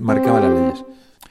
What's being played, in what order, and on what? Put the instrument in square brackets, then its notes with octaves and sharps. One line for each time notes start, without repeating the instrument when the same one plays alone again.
[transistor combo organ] C4
G4
C4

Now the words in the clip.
marcaban las leyes.